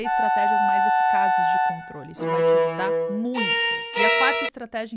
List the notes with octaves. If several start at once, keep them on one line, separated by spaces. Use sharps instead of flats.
F#5 A5
E3
A#4
A#4 E5